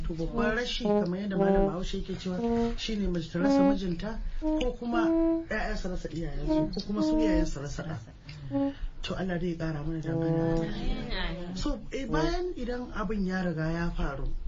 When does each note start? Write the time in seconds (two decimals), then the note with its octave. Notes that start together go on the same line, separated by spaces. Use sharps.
0.33 A#3
0.84 G#3
1.35 G3
2.38 A#3
3.40 C#4
4.42 D#4
4.93 E4
6.47 D#4
6.97 D#4
8.51 C#4
10.04 E3
12.09 D#3